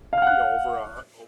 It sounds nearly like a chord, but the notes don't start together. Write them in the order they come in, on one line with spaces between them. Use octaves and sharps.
F5 F6 F#5 F#6